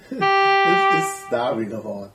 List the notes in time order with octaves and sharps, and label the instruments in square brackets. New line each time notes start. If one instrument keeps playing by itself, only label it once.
[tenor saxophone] G4